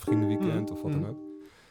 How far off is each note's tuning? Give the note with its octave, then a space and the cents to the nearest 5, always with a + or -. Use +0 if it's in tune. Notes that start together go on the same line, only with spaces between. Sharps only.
D#4 -25 G4 +0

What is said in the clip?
vriendenweekend mm. of wat dan mhm. ook